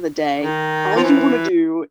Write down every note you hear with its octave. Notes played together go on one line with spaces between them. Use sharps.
D#3
F3
E3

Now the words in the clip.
the day, all you want to do